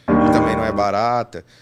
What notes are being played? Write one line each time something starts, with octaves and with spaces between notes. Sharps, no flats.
D#2 D#3 G3 D4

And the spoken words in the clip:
que Aham. também não é barata,